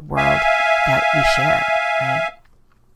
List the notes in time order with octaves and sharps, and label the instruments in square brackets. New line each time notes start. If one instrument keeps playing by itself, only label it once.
[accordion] E5 F5 G#5